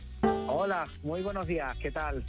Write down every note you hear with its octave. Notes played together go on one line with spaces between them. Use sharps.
A3 G4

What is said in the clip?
Hola, muy buenos días, ¿qué tal?